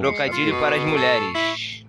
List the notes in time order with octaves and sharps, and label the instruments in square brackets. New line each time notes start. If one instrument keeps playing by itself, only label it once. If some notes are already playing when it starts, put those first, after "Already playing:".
[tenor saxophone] G#3 [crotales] C7 C#7
[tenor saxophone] F4
[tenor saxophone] B2 [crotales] C#6
[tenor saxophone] A4
[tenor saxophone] E4 [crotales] B6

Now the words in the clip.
Trocadilho para as mulheres.